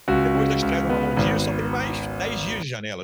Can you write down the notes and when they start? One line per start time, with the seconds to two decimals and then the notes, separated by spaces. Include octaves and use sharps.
0.08 C#2 F#4
0.35 C#3
0.62 C#2
0.89 B3
1.17 G#1